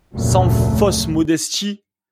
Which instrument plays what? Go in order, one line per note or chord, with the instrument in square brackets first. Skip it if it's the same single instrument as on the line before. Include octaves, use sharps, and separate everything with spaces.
[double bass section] F1 D2 A#2 C#3 F#3 A3